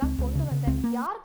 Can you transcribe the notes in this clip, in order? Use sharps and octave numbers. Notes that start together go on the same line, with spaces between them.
C#2 C4
C#2
C#3
C#3
C#2 C4
A#3